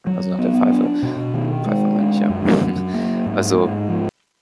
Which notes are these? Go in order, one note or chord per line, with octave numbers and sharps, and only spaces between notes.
F#3
B3
D4
B2
D#3
G#3
D4
F#2
F#3
A#3
G#2
G#2
F3